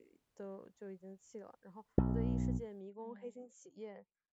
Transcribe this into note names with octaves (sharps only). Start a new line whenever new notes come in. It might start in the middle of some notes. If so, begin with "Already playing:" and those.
B1